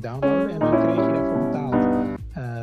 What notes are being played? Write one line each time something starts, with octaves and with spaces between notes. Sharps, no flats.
G#3 C#4
A#2 D#4
C#4 E4
G3 C#4 E4
B2
G2 B3 D#4